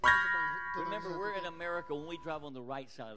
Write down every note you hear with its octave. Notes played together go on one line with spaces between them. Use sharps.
B5 C#6 F6 G6 G#6 A#6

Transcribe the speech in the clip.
そしてまあ隣に Remember, 座って we're て in America when we drive on the right side of